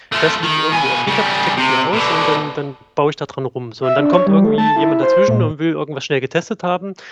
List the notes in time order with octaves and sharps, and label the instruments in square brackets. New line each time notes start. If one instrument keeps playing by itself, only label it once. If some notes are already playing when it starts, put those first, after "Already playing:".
[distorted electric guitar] A3 F4
D#3
B2 G#5
C#3 G3
C3
B2 D3
[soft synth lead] E5
D4
C#5
G3
A3
A5
E4
C5
A#2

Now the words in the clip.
Das liegt irgendwo auf GitHub, das checke ich mir aus und dann, dann baue ich da dran rum. So, und dann kommt irgendwie jemand dazwischen und will irgendwas schnell getestet haben.